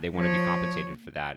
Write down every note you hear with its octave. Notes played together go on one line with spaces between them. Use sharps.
F3 C#5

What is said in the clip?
They want to be compensated for that.